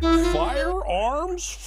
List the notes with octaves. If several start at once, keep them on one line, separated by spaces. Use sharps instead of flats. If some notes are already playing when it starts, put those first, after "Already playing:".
E4
F4
C#5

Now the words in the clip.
Firearms